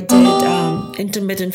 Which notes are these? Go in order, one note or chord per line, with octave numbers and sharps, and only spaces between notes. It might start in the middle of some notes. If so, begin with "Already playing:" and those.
B3 D4 D#4
D#4 G4